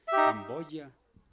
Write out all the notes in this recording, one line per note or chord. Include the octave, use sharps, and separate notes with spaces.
D#4 G4 E5